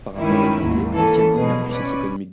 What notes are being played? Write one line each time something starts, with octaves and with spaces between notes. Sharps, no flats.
G2 D#3 G3 G#3 C#4 E4
D#2 G#2 F#3
E3 A#3 C#4 A4
B2 F3 F#3 G#4
C#4 B4 C#5 D5